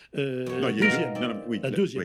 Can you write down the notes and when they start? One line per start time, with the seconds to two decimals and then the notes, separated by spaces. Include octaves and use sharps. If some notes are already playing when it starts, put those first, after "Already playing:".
0.46 F#2 C#5
0.81 B2 D#4 F4 A#4
1.15 C4 D5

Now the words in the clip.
euh, Non, la deuxième. deux- non, non, oui, la la- deuxième.